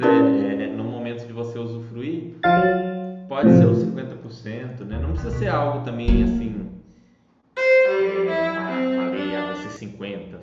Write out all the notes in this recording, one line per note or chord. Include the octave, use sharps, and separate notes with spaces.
C#4 E4 G4 A#4 B4 D5
F3 F4 F5 A6
F#3
A2 C3 F3
D#2
C2
B2
F#3 A3 A#3
C5
G3
E4
C4
D4